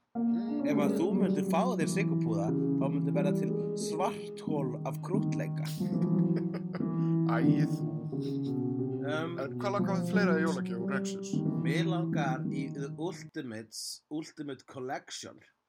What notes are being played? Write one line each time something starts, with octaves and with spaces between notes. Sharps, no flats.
A#3
D4
C#4
A3
G3
G#3
F#3
G3
F#3
E3
C#3
E3
G3
G#3
G#3
D#3
D#3
F3
E3
F3
F#3
E3
D3
D#3
C#3
B2
C3
C3
B2
F3
F#3
G3
D#3
E3
D#3
D#3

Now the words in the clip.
mm, Ef að mm. þú myndir fá þér sigurpúða, þá myndir verða til svarthól af krútleika. Æ, þú Um, Hvað langaði fleira í jólagjöf úr Nexus? mér langar í The Ultimates, Ultimate Collection,